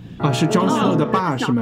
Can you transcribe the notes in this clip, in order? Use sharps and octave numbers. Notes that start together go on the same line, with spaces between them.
B1
A3
B2